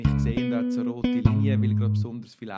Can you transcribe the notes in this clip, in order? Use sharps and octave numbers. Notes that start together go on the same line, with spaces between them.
C#2
B3
B3
G#2